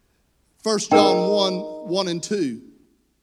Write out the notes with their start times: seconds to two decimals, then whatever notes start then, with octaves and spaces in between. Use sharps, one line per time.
0.91 D#4 G#4 A#4 G5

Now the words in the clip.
1 John 1 1 and 2